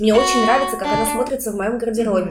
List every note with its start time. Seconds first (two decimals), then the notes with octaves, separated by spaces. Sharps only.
0.13 F#4
0.83 D4